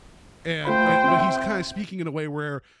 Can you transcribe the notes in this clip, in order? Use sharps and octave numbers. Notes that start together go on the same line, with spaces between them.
A3 F4 C5 G5 B5
C4 E5